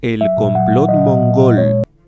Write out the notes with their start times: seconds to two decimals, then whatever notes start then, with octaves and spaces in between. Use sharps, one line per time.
0.21 F#3 E5
0.38 A#2
0.55 F#3 F#5
0.72 F#3
0.89 F#3 D#5
1.06 A#2
1.23 A#2
1.40 A#2
1.58 G#3 C#5